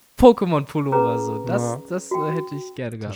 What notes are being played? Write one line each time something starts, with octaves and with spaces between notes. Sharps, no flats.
C#4 G#4 B4 A#5
F#4 G5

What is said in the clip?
Pokémon-Pullover. So. Das, Ja. das äh, hätte ich gerne So gehabt.